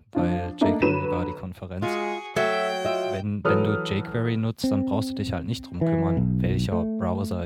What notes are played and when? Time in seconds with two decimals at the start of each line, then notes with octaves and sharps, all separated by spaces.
0.15 F3 D4 F4
0.61 A3 A#3 D4 D#4
0.82 D3 F#3 B4 D#7 E7
1.82 G#3 F4 F#4 G#4
2.36 F#3 A3 E5 G5
2.85 F4 D#5 E5
3.44 E3 F#3 A4 B4 D#6 F6
4.64 C4
5.81 E3
6.17 B1
6.72 A3